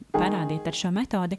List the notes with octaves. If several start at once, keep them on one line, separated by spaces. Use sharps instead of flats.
D#3 G#3 D#4 G#4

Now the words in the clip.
parādīt ar šo metodi,